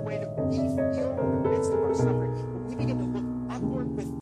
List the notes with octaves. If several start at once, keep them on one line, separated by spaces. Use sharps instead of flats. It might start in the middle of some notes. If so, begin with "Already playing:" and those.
Already playing: A#1 G#2 D#3 C#5 D#5 E5
C#5 D#5
G1 F2 C3 C#5 D#5
D5 E5
C#5 D#5
C5 D5
G1 F2 C3 A#4 C5
A4 B4
G#4 A#4
A4
B1 B2 G#4 A#4
B1 B2
D#2 C#3 E3